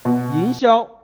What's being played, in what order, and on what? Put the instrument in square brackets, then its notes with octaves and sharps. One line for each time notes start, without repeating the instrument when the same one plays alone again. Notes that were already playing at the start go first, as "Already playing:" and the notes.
[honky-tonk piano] B2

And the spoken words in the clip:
营销，